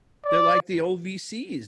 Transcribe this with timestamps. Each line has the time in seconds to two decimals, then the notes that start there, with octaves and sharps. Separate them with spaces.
0.24 D5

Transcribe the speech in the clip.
they're like the old VCs.